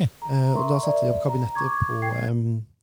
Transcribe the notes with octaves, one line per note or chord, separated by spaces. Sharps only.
A#5
A#4 E5 A#5 C6 C#6
D5 E5
A#5
C#6 D6 G#6
G5 G#6 C7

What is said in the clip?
Eh, Da satte de opp kabinettet på, eh,